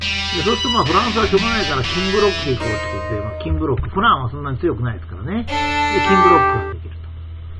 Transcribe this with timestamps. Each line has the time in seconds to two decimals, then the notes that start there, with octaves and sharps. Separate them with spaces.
0.03 G3
0.48 B5
0.86 F#2
1.38 G3
1.85 E3
2.60 D#4 A#4 C5
5.48 D4 A4
6.06 G4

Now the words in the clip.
でそうするとまあフランスはしょうがないから金ブロックでいこうってことで、まあ、金ブロック、フランはそんなに強くないですからね。で、金ブロックができる